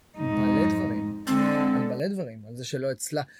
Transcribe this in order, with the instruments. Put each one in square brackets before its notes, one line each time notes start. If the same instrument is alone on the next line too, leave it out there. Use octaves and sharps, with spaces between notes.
[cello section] F2 G#2 D#4
[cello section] D3 G#3 A4 [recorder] C4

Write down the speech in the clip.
מלא דברים. על מלא דברים, על זה שלא אצלה.